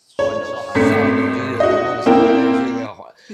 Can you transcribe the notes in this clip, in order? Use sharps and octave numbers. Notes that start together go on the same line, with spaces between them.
C#5
G#1 A3 C4 B6 C#7
F#4 D#5
A#3 C4 E4 A#4 G5